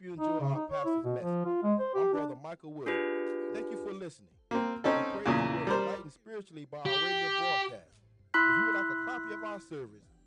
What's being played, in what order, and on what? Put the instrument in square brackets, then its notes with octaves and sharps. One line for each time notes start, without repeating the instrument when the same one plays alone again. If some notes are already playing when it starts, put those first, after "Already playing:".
[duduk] D#4
C#3
D#4
C#5
E4
B2
F3
F4
G#3
C5
G4
D4
[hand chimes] D4 F4 G4 G#4 B4
[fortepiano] A#3 C4
C4 C#4 D#4 A4
E2 A#2 C#3 D#6
G3 A#4 C5
[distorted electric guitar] G4
[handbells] E4 B5 C6 E6 F#6 B6